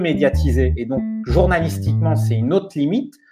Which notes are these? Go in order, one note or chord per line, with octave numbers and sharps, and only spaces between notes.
G3
D#2
A3
C#2
G2
A2